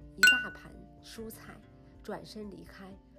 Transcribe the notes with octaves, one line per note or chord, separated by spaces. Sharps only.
F#6 F7